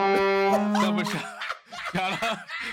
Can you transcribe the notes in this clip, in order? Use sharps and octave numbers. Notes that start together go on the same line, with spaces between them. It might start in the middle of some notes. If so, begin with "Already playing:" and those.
Already playing: G3
G#3